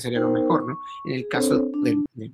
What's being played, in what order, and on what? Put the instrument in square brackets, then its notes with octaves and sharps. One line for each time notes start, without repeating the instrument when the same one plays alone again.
[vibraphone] B3 D#4 A#4 C5 G5
C#6
G#4
C4 D4 A4 C5 C#5
D4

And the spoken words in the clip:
sería lo mejor, ¿no? En el caso del,